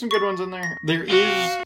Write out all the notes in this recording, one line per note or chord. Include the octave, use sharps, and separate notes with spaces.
C#6 A6
A#6
C4 F#4 G4 F5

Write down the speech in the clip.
some good ones in there. There is